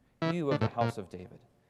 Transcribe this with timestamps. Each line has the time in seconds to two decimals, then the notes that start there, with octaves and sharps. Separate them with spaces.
0.22 E3
0.51 D3
0.61 A2
0.81 A#2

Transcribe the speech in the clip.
you of the house of David,